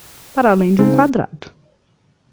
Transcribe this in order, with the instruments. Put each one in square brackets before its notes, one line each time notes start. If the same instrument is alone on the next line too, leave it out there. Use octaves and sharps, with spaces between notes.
[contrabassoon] G#2 [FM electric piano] C#3 [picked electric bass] C4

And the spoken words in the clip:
para além de um quadrado.